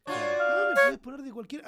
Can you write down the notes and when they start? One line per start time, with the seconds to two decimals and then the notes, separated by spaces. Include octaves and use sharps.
0.07 D4 F4 F#4 C#5
0.40 F5
0.76 C#5